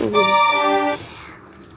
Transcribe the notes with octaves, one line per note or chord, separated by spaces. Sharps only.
D5 A#5 D6
D4 G4